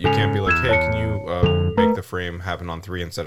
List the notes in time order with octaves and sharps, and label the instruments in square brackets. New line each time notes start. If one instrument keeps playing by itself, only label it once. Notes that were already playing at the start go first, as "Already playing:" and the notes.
[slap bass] G#2 C#3 [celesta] A4 G#5 F7
[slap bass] E2 [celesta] E6 G#6 E7
[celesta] C#5 A5 C#7
[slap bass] F2 D3 [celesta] A4 F7
[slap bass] A3 [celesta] A#4 B4 A#5